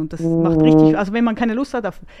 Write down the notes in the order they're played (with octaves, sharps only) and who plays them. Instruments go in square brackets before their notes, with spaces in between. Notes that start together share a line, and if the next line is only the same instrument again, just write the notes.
[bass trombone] E3
D#3